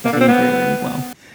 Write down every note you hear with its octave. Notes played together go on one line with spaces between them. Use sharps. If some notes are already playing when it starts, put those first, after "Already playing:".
A#3
D3
C4
B3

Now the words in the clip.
behavior really well.